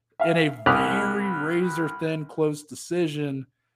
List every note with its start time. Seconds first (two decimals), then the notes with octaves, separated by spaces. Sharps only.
0.20 E5 F5
0.66 C2 B5 D6 D#6 F6 F#6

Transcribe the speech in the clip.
in a very razor thin close decision